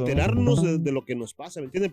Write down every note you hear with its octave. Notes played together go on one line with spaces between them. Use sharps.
E2
A2
G2
C#3
E3